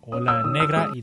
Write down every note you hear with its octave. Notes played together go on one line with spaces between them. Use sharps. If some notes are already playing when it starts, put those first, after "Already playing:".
C#4 D#6
E6
D#3 D#6
E6
G#3 D#6